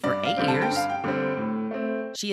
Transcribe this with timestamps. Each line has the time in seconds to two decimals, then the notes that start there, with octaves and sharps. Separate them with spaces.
0.04 G2 D5
0.25 F5
0.37 D3 G3 C4
0.48 A5
0.62 G5
0.70 G2
0.76 F5
0.89 G5
1.04 D3 G3 C4
1.37 A2
1.71 A3 C4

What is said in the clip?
for eight years. She